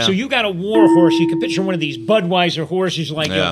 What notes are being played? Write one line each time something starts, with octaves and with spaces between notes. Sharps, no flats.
E4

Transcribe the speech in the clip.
So you got a war horse. You can picture one of these Budweiser horses, like Yeah.